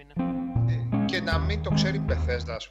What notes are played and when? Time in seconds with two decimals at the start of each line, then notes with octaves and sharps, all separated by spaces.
0.16 F3 C4
0.55 A#2
0.92 G#3 C#4
1.32 D#2
1.70 D#3 G#3 C4
2.08 D#2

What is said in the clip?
είναι. Ε, Και να μην το ξέρει η Bethesda ας